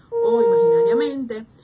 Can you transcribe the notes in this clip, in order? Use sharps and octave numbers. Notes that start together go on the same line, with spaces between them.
A#4